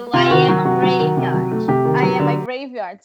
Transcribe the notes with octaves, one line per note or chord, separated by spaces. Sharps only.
C3 F4
D#3 F#4
F#3 F#4
C3 F#4
F#3
D#3
C3
F#3
A3
C3 G4
D#3
F#3
D3